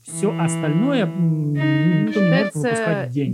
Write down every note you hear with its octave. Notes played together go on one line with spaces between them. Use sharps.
E3
D#4
D5